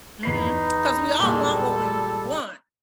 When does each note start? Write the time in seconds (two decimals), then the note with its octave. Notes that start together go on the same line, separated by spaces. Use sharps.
0.23 E2 D#4 B4 B5 C7
1.20 A#2 G3 G#3 A4